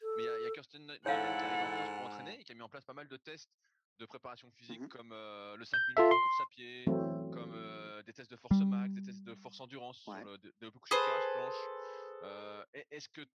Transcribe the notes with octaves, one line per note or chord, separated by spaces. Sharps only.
A4
G#2 E4 A4 C#5 F5 F#5
G6
F4 A4 E5
C6
E3 F#3 A3 C4 E4
G3
G#4 A4 B4 C5